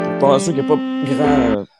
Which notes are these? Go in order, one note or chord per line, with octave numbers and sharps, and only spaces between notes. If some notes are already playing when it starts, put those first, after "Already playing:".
Already playing: F3 A3 D4 G4
G3
C4
C2 C3 A3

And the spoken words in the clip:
pas sûr qu'il n'y a pas grand